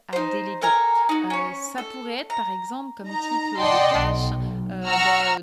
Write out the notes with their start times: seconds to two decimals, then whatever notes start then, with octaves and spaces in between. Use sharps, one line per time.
0.13 D#4 C5
0.62 A4 A#4 G#5 A#5
1.09 D#4 F#4
1.30 C#4 C#5
1.78 A4
2.30 A#5
3.05 D#4 A#5
3.57 D5 D#5 F#5 G5 A5 C6
3.96 B1
4.86 F#5 A#5 C#6 E6 F6